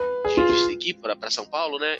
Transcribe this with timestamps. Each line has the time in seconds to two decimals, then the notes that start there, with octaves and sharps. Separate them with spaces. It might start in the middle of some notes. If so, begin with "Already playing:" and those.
Already playing: B4
0.25 G#4
0.37 F4
0.50 F4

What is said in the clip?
de, de seguir pra, pra São Paulo, né?